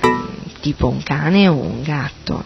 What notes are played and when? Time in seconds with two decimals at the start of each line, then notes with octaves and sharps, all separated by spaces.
0.03 B2 A4 B5 D6 E6 A#6